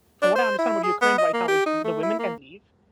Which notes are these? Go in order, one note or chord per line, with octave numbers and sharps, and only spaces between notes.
D4
C5
E4
G#4
B3
D#5
A#3
G4
D#4
A3
E4
A#3